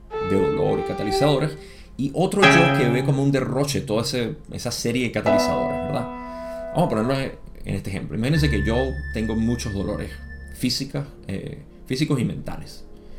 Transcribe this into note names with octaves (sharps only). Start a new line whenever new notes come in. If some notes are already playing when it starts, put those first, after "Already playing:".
A4
G4
C#3 G#4 E5 G5
B3 E5
C#2 A6